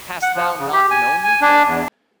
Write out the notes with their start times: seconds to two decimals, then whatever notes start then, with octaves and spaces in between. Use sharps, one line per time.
0.22 F#5
0.35 F3
0.59 C#3
0.73 G4
0.91 G#5
1.23 G#5
1.41 D4
1.67 E2